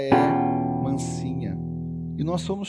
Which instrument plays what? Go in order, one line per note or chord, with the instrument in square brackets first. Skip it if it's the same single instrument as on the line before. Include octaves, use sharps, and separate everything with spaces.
[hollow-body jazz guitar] E2 B2 C#4 F4 G4 B5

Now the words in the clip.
é mansinha. E nós somos